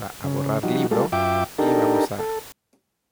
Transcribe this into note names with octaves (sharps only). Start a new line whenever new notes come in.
C#3
F3 G3 D#4 F#4
G3 G#3 F4 A4
F#2 F4 E5 G5 D6
D4 D#4 G4 A4 A#4
A4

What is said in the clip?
a, borrar libro y vamos a,